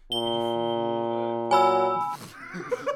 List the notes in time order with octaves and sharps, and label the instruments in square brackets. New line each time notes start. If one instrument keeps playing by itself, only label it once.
[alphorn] A#2 [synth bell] G7
[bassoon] F#3 [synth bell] G#5 B5 E6